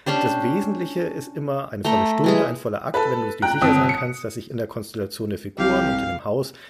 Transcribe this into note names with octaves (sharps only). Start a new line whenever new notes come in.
C#4 D4 G4 C5
A3 G5 A#5
E3 G#3 G#4
A4 B4
G5 A#5 F#6
G1 C4 D#6 D7
C#7
C2 G4 F5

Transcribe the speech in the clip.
Das Wesentliche ist immer eine volle Stunde, ein voller Akt, wenn du dir sicher sein kannst, dass sich in der Konstellation der Figuren und in dem Haus